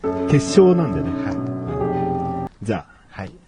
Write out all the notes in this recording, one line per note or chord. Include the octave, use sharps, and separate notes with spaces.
F#2 A4
D3
B1
B2
G#4
F1 G4